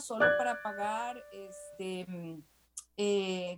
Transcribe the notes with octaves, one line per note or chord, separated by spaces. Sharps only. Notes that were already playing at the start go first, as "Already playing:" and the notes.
D5 F#6 G#6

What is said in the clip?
solo para pagar este, eh,